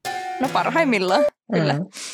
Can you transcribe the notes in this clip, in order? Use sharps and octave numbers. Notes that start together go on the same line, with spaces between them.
F4 F#4 G5
E3 F3 C#4
D5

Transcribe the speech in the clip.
no parhaimmillaan, kyllä, mm.